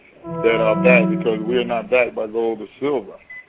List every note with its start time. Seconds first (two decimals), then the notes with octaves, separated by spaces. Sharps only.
0.24 E3 E4
0.70 F#3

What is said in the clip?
that are backed because we're not backed by gold or silver.